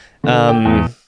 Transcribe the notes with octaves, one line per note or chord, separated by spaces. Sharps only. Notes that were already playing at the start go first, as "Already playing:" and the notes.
D3
G5
E2